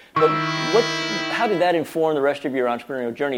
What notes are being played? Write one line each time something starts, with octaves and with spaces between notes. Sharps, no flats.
D#3 E4 C#6 E6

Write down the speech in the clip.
But what how did that inform the rest of your entrepreneurial journey?